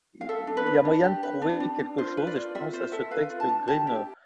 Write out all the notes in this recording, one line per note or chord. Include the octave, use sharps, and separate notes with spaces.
F5
A4 E5
D4
B4
D4
D4
G4
B4
D4
D4
D4
F4 C5
B4
D5
F4
F4 E5
F4 C5
A4 E5
B4 F5
F4
A5
D4
G4 A5
G4 E5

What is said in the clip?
y a moyen de trouver quelque chose, et je pense à ce texte de Green